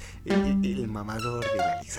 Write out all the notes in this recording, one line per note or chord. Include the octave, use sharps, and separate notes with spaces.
G3
E6
C#5
F5